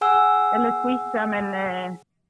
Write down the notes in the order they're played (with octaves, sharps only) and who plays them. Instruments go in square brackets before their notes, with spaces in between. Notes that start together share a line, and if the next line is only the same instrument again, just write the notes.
[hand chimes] G#4 F#5 G#5 E6